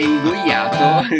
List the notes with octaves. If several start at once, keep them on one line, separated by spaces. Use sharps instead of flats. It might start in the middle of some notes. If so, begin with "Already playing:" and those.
A3 E4 C5 D5
G5
G3 D4
D#3 E3 C4 G5 G#5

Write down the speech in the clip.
ingoiato,